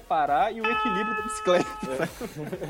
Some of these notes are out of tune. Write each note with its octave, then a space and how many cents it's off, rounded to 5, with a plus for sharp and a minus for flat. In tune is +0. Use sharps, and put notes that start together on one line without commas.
A4 -40